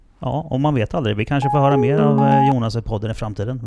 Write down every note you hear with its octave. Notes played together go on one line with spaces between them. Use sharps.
G#5
G#4
A3
G#5
G#5